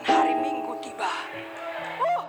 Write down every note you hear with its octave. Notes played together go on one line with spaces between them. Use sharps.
D#4 E4 G4 G#4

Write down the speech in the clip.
hari Minggu tiba. Oh,